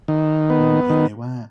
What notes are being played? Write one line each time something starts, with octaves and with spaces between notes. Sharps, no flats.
D#3
B3
D#3